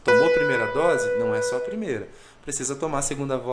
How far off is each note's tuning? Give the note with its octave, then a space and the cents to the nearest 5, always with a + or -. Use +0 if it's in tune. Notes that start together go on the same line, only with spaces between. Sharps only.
B4 -10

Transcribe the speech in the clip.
Tomou a primeira dose? Não é só a primeira. Precisa tomar a segunda